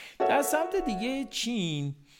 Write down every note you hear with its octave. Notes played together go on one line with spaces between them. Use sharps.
F#4 A4 A#4 C#5 E5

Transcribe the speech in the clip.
در سمت دیگه چین